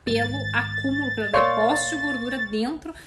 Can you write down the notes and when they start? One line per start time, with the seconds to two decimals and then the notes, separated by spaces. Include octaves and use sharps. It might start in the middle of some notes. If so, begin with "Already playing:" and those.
0.07 G#2 D#3 A6
1.34 A#2 A#4 C#5 D5 F5 C6 C#6